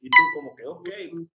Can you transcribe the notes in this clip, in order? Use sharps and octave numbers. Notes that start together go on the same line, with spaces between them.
B5 B6